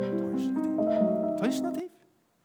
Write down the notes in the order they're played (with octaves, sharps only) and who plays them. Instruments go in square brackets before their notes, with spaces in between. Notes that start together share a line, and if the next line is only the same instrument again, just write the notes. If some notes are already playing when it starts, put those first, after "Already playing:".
Already playing: [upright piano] B2 G3 [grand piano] C5
[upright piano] E4
C4
D#4
[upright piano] A3 [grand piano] D#5
[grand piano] E5
D#5
[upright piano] F#3
[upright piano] D#4 [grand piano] E5
[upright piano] C4